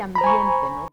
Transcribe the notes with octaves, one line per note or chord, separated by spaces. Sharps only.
C5 G#5 A#5 B5 C#6